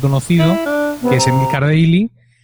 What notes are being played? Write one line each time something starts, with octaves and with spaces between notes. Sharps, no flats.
E4
D4
C3 B3
A#5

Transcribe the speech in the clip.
conocido, que es Emilcar Daily,